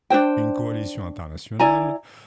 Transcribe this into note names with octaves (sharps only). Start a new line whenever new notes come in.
D4 F4 C5 G5
E4 D5 G#5 A#5